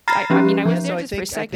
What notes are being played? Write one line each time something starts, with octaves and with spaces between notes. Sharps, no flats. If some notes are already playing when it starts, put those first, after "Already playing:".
A#5 B5 F6 A6 A#6 C7
F3 C#4 G4
F3